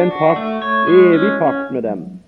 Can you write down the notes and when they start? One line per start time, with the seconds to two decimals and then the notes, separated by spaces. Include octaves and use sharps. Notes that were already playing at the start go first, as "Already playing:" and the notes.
Already playing: D4
0.11 F#4
0.36 A3
0.62 C#5
0.87 G#3
1.13 C#4